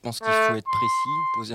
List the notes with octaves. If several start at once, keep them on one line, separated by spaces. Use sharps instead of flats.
A3
C6
C6